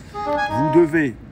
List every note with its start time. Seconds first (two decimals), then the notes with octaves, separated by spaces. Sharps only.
0.14 G#4
0.26 D4
0.37 G#5
0.49 D#4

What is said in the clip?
Vous devez,